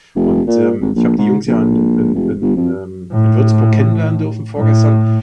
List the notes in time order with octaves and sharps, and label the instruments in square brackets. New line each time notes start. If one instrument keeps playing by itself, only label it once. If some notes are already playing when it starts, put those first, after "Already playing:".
[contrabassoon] F1
A#2
G#1
A#1
G#2
A#1
F1
G1
F2
[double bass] A2
A2